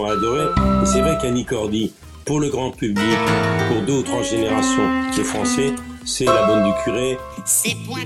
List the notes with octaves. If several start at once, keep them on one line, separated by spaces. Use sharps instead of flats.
E6
F3
C2 G3
E5
A#4 E5 F#5 B5
A2 A3 A#3
E2 G#2 C#5 F5 F#5
F#4
G4
C#4
C4
B3
C5 E5 C#6 E6